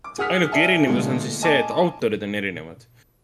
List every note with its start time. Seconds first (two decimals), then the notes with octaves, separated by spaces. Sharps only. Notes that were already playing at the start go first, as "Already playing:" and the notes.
0.04 D6
0.18 G#4 F#5 D#6 F6 B6
0.52 D5 E5 G#5 A5
0.87 A#2 D3 G#3 A3 B3
1.42 D#5 G#5 A5 D6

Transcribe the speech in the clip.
ainuke erinevus on siis see, et autorid on erinevad.